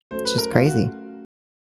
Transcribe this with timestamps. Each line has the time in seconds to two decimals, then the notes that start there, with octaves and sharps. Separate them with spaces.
0.11 F#3 A3 C#4 F#4 A4 C5
0.25 B4
0.38 A#4
0.53 F4
0.66 F#4